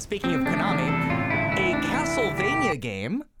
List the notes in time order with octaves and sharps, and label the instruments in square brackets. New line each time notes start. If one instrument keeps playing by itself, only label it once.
[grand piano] C3 [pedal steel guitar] C4
[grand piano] F3 A3 [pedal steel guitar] D4
[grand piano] E2 [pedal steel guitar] D4
[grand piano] C3 G3 [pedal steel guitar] A4
[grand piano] A1 [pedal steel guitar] F4
[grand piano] G2 D3 [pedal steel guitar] E4
[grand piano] D2 [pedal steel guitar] E4
[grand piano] C3 E3 [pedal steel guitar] D4
[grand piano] D2 [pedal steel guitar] E4
[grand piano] D3 G3
[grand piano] E1 [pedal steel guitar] G4